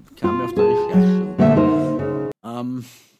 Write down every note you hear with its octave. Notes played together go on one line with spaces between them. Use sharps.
F4
G#4 A5
F#3
A#2 D3 A3 C#5 E5
D#4 A#4 C5
C#3